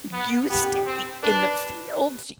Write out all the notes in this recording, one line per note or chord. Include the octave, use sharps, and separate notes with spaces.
B3
B3 G4
G4
G4
C4
D4 B4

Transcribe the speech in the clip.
You stay in the fields.